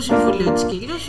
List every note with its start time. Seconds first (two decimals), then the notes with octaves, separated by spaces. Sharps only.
0.09 A#3 D4 F4 A#4
0.27 G3
0.46 A#3 D4 F4 A#4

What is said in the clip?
Συμβούλιο της Κελιός,